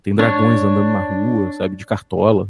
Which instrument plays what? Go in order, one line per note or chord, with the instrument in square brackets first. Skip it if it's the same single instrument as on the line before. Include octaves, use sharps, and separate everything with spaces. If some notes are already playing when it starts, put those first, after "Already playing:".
[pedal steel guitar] D4 C#5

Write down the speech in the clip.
Tem dragões andando na rua, sabe, de cartola